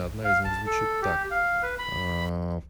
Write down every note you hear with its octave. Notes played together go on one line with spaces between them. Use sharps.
F5
A5
A4
G4
F5
B4
B5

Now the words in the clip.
Одна из них звучит так. Э,